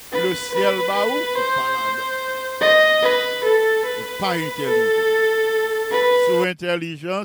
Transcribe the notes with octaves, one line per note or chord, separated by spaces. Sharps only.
B4
B4
C5
D#5
B4
A4
B4
A4
B4